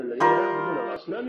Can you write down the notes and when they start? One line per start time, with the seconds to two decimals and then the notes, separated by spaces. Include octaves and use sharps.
0.20 G3 F4 A#4